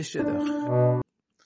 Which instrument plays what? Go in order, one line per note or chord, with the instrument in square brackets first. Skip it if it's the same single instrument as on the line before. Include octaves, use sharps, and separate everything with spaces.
[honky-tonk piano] D4
[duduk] B2